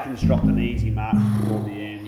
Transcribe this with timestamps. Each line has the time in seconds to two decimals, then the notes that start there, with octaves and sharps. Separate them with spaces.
0.22 D#1 F#2 E3 A3
0.42 G#1 D#3 G#3 C4
0.73 C2 A2
1.13 A2 C3 G#3